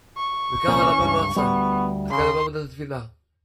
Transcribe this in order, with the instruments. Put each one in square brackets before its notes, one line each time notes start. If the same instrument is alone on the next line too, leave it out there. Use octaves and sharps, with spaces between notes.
[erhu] C#6
[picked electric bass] C2 A#2 [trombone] C#4
[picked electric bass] C#2 G2
[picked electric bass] D2 G3 [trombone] B3
[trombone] C#3 [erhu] C6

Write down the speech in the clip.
וככה רבנו רצה, תקרב בעבודת התפילה.